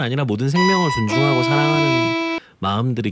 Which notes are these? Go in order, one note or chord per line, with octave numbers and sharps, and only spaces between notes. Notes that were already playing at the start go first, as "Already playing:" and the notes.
B5
E4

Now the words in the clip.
아니라 모든 생명을 존중하고 사랑하는 마음들이